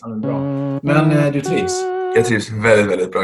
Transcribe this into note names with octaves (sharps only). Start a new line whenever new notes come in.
C#3
E3
F#4